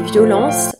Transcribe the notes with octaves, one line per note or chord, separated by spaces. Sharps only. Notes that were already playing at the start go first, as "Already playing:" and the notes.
Already playing: A2 A3 C6
F3
F3 F5
G5